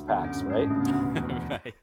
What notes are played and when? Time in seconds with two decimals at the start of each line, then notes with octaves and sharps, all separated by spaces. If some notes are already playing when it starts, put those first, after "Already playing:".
Already playing: D2
0.08 D3 B3
0.24 F#2 C#4
0.39 G#2 C#4
0.50 D4
0.55 A1 C#4
0.70 C#3 A3
0.80 B3
0.85 D2 A3
1.01 B2
1.16 E2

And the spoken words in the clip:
packs, right? right.